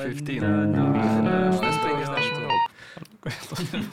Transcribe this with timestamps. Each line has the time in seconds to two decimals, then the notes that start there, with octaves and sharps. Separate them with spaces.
0.42 G#2
0.74 C#2
0.95 A2
1.26 F#3
1.63 A4
2.17 B4
2.50 A#5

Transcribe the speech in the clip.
15. nuo- nuo- Turbūt, nuo- Aš nes nuo- 50 daug.